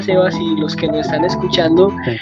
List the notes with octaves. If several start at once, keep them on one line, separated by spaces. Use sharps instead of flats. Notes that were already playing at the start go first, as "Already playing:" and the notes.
Already playing: G#2
E3 G#5
G#2 B5
E3
D2
E5
F5
C3 E3 G#5
A5
D2 B5
C3 E3
F2 B5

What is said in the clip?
Sebas, y los que nos están escuchando,